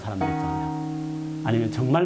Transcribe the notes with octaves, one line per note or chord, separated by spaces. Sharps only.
D#3 C#4 D#4 F#5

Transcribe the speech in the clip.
사람들 있잖아요. 아니면 정말